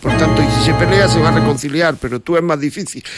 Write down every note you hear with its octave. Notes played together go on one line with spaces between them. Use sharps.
B1 A2 A3 G#4 D#5 C7